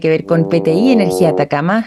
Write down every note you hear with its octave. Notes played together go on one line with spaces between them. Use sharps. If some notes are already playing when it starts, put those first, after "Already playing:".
G2
F#2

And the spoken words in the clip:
que ver con PTI Energía Atacama,